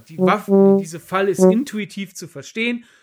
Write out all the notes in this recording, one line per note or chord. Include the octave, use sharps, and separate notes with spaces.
F#3
G3
F#3